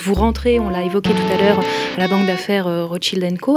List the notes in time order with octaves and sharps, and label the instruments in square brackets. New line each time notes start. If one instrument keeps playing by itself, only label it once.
[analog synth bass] C#2
[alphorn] F4
[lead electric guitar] F#2 E3 [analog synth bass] F#3 [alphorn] A4
[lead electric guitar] C4 D4
F#4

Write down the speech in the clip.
Vous rentrez, on l'a évoqué tout à l'heure, à la banque d'affaires euh, Rothschild Co.